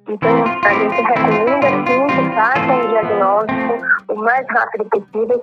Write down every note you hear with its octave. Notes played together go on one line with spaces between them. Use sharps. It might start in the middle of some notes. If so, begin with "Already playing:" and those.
E3 A3 C4 E4
F4
F4
F3 A3 C4 E4 G4
F4
E3 A3 C4 E4
F4
E4
D3 G3 B3 F4
F4
E3 G3 C4 F4
F4
E3 A3 C4 F4 A4
F3 B3
F3 A3 C4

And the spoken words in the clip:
Então, a gente recomenda sim que façam um diagnóstico o mais rápido possível.